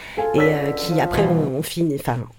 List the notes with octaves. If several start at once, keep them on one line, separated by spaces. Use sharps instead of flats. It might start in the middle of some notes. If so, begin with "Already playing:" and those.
F4 A4 G#5
C#2 D3 C#5 E6 B6
F3
B2 E3 G3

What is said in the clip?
et qui après enfin,